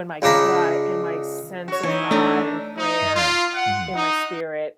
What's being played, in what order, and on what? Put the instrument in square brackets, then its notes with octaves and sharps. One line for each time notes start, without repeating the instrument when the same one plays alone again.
[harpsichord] C#2 C#3 D4 A#5 B5
[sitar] F#4 C#5
[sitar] E3 D#4 [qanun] C#5
[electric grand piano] A3 [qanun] D4 A#5
[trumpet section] D#4
F4
F#5
D#4